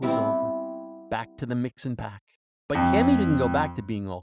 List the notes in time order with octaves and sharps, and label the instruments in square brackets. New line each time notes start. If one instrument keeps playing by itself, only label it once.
[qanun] G3 B3 C4 E4
[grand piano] F2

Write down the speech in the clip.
was over. Back to the mix and pack. But Cammy didn't go back to being all